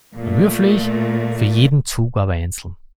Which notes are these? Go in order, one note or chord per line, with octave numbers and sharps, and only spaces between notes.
A#2 A3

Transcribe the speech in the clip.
Dann würfle ich für jeden Zug aber einzeln.